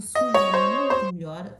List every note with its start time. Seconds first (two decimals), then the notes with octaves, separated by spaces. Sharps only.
0.15 D#5
0.34 C#5
0.54 C5
0.90 C5